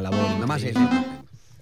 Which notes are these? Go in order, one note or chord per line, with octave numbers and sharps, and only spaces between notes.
A3
B3
C4